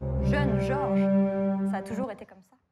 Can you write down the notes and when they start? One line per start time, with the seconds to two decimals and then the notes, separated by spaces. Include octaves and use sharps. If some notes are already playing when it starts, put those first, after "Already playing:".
Already playing: C#2 C3
0.20 G3